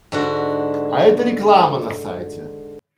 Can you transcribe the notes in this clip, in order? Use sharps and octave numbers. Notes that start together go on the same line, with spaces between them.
G#2 D3 F#4